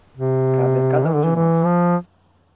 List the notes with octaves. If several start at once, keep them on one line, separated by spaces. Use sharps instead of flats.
C3
E3
D3
E3
E3
F3